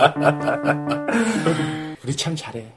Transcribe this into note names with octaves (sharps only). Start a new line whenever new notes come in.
D3
D4
D3
D4
A#3
D#3
D#3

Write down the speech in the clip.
우리 참 잘해.